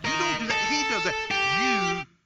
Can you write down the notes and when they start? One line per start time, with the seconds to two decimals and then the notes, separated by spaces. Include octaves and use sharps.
0.05 A#4 D#5
0.51 A4
1.31 G4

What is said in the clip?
You don't do that. He does that. You